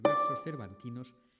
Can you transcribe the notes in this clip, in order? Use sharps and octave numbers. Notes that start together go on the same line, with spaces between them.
D5